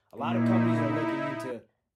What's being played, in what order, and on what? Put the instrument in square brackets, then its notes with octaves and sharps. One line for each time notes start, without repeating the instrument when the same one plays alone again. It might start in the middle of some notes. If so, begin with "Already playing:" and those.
[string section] A#2 [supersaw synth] D#4 E4